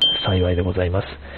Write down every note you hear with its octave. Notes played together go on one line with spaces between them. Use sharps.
G7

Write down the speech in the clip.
幸いでございます。